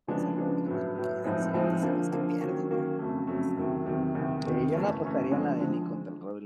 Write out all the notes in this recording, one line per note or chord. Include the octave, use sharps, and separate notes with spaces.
C#3 F3 G#3 B3 D4
C#3 F3 G#3 B3 D4
A2 F#3 B3
A2 F#3 B3
A2 F3 G#3 C4 D#4
A2 F3 G#3 C4 D#4
D3 F3 A#3
D3 F3 A#3
D#3 F#3 A#3 C#4
D#3 F#3 A#3 C#4
F2 C#3 F#3 A3
F2 C#3 F#3 A3
E2 C3 D#3 F#3
E2 C3 D#3 F#3
E2 C3 D#3
E2 C3 D#3
F#2 C#3 E3 A3 C#4
F#2 C#3 E3 A3 C#4
D3 F3 G#3
D3 F3 G#3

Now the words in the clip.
pensarlo un poquito más porque ya sería tercera vez que pierdo, güey. Sí, yo no apostaría en la de Nick contra el Robbie